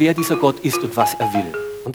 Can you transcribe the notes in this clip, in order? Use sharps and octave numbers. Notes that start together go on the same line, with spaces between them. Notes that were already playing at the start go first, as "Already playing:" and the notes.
E4
F4
F4
G#5
G#5
F5
G#4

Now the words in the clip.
wer dieser Gott ist und was er will? Und